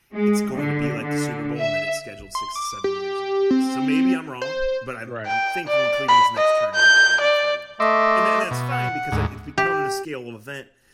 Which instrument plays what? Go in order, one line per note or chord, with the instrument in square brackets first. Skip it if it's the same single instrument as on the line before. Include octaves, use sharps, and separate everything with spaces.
[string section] G#3
D3
D3
E5
[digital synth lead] C6
D6
G4
C4
C5
[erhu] G5
D5
B5
D#5
G6
D5
[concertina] A3 D#5 [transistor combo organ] E5 C6 D6
[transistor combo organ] B2
[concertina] F#5
[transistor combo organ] D2 G#2
[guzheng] G4